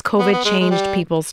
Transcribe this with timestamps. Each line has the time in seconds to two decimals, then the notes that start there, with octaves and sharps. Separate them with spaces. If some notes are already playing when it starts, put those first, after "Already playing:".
0.19 B3
0.32 B3
0.45 G#3
0.60 G#3
0.71 G3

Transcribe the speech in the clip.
COVID changed people's